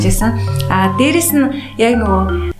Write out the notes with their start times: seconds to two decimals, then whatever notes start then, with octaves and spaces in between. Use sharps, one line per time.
0.21 G2
0.48 C#3
0.84 C6
1.30 G#3
1.93 D#2
2.06 D6
2.29 F4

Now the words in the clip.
байсан. А дээрэс нь яг нөгөө